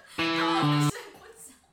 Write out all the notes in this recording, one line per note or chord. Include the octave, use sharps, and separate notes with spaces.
E3
D3